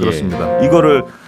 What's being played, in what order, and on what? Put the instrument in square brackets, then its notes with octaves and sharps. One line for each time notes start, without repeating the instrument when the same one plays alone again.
[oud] B2 F3 A#3